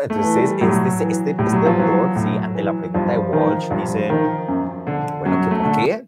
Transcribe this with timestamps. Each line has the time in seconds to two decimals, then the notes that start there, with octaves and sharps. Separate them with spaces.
0.10 A3
0.23 E3
0.36 G3
0.61 A2 F#3
1.00 E3
1.39 A2 G3
1.52 F#3
1.66 F3
1.77 E3 F#3
2.16 A2
2.55 E3
2.94 G2 F3
3.33 D#3
3.71 G2 F3
4.10 D#3
4.48 F#2
4.87 D3
5.26 F#2 F#3
5.51 A3
5.64 D3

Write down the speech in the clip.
entonces este, este, este doctor, sí, ante la pregunta de Walsh, dice, bueno, ¿que por qué?